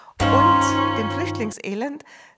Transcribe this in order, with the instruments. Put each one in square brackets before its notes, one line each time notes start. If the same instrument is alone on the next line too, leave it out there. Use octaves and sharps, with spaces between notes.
[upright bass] G2 [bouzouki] D#3 F4 C5 [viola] C#4 [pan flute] D#4